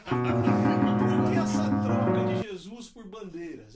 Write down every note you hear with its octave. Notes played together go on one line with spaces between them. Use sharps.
B2
A#2
A#2
G#2
G#2
G#2
B2
G#2
G#2
G#2
G#2
A#2
F#3